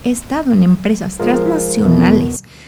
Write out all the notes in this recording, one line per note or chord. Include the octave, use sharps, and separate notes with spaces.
F3 G#3 F4 A#4
E2 B2